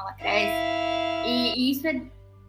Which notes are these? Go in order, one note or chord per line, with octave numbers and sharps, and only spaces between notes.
E4 F5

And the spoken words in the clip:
ela cresce. E, e isso é,